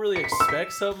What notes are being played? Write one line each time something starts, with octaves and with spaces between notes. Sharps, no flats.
C#7
B6
C6
E6
B6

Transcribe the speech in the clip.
really expect something